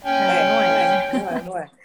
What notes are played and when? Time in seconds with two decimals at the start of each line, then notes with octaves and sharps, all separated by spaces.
0.05 C#4 G5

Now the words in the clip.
Não, não é, né? não é, não é.